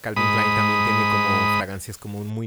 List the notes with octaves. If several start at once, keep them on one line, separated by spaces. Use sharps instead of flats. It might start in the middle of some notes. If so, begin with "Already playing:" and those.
G#2 B5 D#6